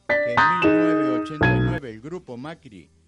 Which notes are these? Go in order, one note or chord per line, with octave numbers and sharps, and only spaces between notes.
D5 A6 B6
A#5 C6 D#6 F#6 G6 A6
D#4 G#4 E7
B1 G#6 D#7